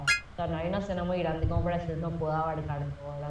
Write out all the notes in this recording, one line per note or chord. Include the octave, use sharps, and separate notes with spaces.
F6 G#6 C7 D#7